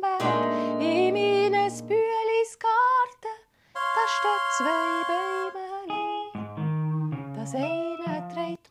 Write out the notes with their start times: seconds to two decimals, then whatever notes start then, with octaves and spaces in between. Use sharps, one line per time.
0.20 A#2 G#3 A3 D4 D#4
3.75 C#5 F5 C6
5.90 G#4
6.35 G#2
6.57 D#3
7.12 C#3
7.63 E5
8.07 F3